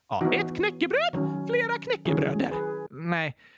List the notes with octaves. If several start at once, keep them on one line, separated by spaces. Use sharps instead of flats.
E3 B3 D#4 F#4
D#3 F#3 C#4
D#3 F#3 C#4 E4 G#4
G#4 B4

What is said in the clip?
Ja, ett knäckebröd, flera knäckebröder. Nej,